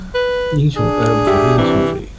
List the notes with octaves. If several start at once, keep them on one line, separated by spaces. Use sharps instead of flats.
B4
D4 G#4
G4 E5
C3 E3